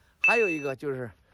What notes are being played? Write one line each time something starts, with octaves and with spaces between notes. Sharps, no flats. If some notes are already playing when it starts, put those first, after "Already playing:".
E7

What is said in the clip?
还有一个就是，